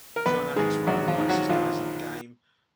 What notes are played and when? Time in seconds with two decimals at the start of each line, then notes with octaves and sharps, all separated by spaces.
0.16 A#4
0.26 A#1 B3 B4
0.56 G#2 D#3 G#3 G#4
0.87 A#1 F#3 F#4
1.08 F3 F4
1.18 G#2 D#3
1.29 F#3 F#4
1.49 A#1 F3 F4